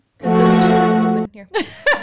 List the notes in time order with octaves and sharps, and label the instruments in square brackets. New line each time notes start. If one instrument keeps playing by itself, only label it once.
[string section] F3 A3 F#4